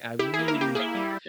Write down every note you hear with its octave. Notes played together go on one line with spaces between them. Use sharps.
E4 G4
G#4
A#3
A#4
A#3 G4
E4 G#4
G3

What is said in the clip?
I really.